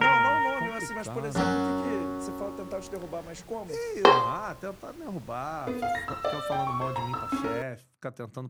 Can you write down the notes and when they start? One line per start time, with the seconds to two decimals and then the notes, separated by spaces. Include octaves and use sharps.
0.01 A#4
1.35 F#2 F#3 C#4
4.05 C5
5.67 B3
5.82 F5
5.95 A#6
6.08 E6
6.25 D5
6.52 G5
6.67 C#6
6.81 C5
6.96 A#5
7.14 E6
7.32 C#4
7.44 A#4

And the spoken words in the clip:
não, não nome, mas assim, mas por exemplo, o que que você fala tentar te derrubar, mas como? Ih, Ah, tentar derrubar, fi- ficar, ficar falando mal de mim pra chefe, ficar tentando